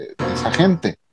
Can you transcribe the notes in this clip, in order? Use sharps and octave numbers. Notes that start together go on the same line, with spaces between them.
F1 G2 B2 A#3 C5